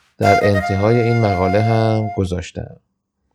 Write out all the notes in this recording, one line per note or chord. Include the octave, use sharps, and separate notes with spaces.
F5
D#5
D#5
F5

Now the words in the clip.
در انتهای این مقاله هم گذاشتم